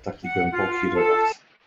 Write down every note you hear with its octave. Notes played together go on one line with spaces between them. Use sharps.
F#5
F4
A4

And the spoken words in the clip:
taki głęboki relaks.